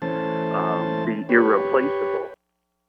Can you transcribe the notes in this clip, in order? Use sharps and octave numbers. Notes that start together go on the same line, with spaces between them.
E3 A3 C#4 C5 A5
G4 B4 C#5